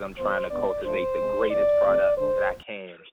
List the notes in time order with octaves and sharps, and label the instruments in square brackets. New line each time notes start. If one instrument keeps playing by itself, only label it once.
[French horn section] E2 C3 F3 B3 C5
C3 G#3 B3 D4 D5
G#2 F3 A3 D4 C5
C3 G#3 C4
A2 F3 B3 D5
C3 F3 A3 C4
D3 G#3 D4 C5